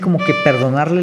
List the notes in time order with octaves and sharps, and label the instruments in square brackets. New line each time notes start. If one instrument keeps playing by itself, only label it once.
[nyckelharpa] D5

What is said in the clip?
como que perdonarle